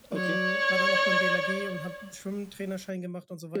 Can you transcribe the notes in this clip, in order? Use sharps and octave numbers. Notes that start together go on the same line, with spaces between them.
C#5 D5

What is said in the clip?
Okay. Ähm, war dann auch beim DLAG und habe Schwimmtrainerschein gemacht und so weiter.